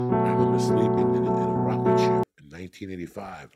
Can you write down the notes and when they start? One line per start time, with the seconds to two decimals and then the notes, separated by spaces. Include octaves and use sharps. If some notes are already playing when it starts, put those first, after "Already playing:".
Already playing: B2
0.09 F#3 A3
0.39 B2
0.68 F#3 A3
0.97 B2
1.26 F#3 A3
1.56 B2
1.85 F#3 A3